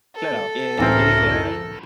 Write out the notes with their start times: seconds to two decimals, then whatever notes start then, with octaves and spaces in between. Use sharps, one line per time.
0.16 A4
0.79 C#2 F#2 A2 E3 C4 A#4